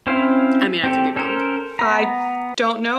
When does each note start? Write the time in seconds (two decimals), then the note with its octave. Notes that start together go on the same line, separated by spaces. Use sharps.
0.07 C4 C#4 E4 C5 F5
0.84 C4 G4 A4
1.16 C#4 A4 A#4 C5
1.79 B3 A#5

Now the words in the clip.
I mean, I could be wrong. I don't know.